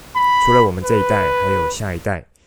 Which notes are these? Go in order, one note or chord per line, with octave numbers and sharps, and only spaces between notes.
B5
B4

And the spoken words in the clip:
除了我们这一代，还有下一代。